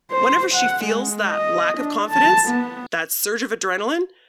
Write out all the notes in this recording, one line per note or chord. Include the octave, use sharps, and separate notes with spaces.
C5
F#5
G#3
D#5
D4
A5
B3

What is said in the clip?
whenever she feels that lack of confidence, that surge of adrenaline,